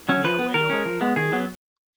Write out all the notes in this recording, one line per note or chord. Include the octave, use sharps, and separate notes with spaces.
F#3 C#4
F3 B4
B3
D#3 A#4
G#3 C#4
F3
G#3 B3
D#3 G#4
F#3 B3